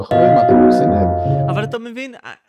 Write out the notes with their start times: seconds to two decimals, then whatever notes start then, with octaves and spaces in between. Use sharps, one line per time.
0.11 B2 D#5 F5
0.49 F#3 B3 D#4
0.87 F2
1.25 C#3 E3